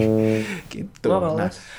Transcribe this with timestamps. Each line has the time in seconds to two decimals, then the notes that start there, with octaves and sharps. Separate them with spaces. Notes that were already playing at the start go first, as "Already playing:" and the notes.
Already playing: A2